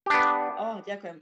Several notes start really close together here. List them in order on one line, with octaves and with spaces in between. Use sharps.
G4 D4 B3